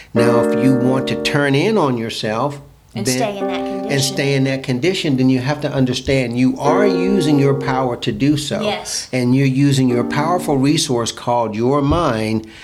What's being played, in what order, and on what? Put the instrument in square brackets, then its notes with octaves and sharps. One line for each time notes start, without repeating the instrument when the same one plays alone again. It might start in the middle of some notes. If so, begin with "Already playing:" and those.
[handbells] A3 D4 F#4 A#4 D5
C4 G4 D5 G5
C4 F#4 A#4
A#3 D4 G4